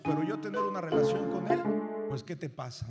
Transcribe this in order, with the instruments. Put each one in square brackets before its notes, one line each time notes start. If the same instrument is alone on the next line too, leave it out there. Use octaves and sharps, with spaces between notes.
[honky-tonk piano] D3 D#4 [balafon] G#5
[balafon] B4 C6
[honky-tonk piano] D2 C#3 F4 [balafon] A4
[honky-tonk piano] F4
G#3 A3 D4